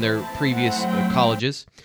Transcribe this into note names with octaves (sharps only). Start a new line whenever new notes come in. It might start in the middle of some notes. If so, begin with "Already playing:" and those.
Already playing: E3 A3 C4 E4
A5
F#3 A3 C4 E4 F#5
G5